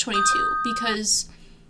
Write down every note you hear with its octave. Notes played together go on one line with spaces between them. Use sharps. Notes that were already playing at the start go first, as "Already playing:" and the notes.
D#6 G6